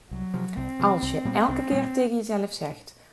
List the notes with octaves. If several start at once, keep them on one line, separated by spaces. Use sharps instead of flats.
C2 F#3
C3 F3
C2 C4
C3 F3
C2
A#2 G3 B3
C2 C4
A#2 G3 B3